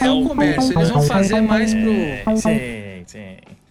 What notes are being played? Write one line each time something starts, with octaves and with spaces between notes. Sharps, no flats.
C4
D4
C4
E3
D3
G3
A3
A3
A3
A3